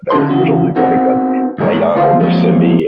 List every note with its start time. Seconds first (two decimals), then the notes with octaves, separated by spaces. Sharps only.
0.10 D3 C#4 D#4 F#4 A5 C6
0.29 C#3 E3 C#4 F#4
0.76 B3 C4 D#4 F#4 A#4 C5
1.58 D#2 G#2 G#4 A#4 C#5
1.96 D2 F4 C5
2.21 F3 F#3 G#3 A#3 C4 C#5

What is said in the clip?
ben c'est aujourd'hui qu'on récolte. D'ailleurs, on a semé